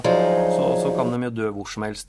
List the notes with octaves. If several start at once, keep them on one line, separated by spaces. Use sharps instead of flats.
D2 F3 F#3 D#4 G#4 C5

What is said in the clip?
så, så kan de jo dø hvor som helst.